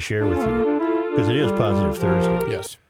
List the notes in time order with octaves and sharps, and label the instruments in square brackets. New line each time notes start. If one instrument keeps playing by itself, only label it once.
[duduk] D4 [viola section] F4 A4
[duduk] C#4
A3
A#3
D4
[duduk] E4 [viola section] F4 A4
[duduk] D4
[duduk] G3 [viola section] F4 A4
[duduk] G3
[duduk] F3 [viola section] G4 A#4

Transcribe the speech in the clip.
share with you because it is Positive Thursday. Yes.